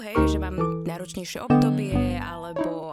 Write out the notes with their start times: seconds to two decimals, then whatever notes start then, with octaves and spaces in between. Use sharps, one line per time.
0.15 D2 D#4 G4 A#4 C#6
0.58 E3 A4 D6
1.50 D3 B3 D#5 G5 D6 E7
1.92 G1 G2 B3
2.21 A5
2.56 D#4 E4 C#5